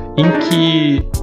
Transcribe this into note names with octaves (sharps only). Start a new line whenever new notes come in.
C#5
D#4
G#4
D4
E4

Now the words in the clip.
em que